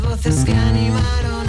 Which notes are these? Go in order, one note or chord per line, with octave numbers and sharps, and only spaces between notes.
D#3
C3
A2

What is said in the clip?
voces que animaron